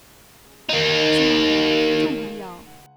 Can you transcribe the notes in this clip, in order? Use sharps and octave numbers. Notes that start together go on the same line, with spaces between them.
A#3 D#4